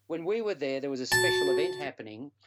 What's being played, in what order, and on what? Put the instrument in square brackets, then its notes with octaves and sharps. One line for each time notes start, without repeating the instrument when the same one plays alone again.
[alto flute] F#4 [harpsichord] A5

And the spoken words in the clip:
when we were there, there was a special event happening